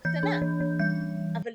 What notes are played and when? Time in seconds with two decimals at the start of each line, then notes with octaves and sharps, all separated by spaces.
0.05 E3 G6
0.23 D4
0.42 E3
0.60 E3
0.79 G3 G6